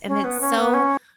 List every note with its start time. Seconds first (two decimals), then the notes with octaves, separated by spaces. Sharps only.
0.07 C#4
0.24 B3
0.41 C#4
0.57 B3
0.74 C#4